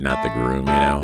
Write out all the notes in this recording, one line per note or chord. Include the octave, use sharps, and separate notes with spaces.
A3
G3 E4 G#4 A4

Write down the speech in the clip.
not the groom. You know,